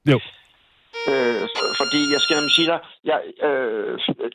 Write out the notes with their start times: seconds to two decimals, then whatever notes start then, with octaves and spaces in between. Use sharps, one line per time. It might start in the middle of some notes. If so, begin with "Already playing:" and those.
0.94 A#4
1.55 F6